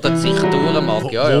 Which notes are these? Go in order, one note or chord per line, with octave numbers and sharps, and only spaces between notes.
E3
G3
F#3
E3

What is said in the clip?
das sicher durchmacht. Wo, Ja, ja.